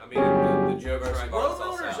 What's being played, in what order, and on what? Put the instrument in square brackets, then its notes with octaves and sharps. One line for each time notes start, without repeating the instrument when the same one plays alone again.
[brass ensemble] G1 F#3 G4 [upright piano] C#4 G#4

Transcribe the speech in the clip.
I mean, the the Joe University tried of Arkansas Roadrunners South.